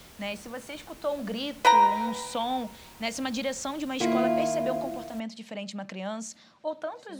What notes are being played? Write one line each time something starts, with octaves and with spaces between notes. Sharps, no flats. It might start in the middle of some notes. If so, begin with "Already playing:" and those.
B4 G5 A#5
D#3 A#3 E4 F4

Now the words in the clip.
Né? E se você escutou um grito, um som, né? se uma direção de uma escola percebeu um comportamento diferente de uma criança, ou tantos